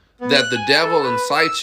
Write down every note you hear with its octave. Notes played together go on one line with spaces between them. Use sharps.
B3
F#6
G#5
A4
B4
E6